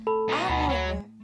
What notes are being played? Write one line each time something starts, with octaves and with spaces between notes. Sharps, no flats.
A4 B5
B2 D#4
D2 F#5 G#5 B5
F#3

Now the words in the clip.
I wonder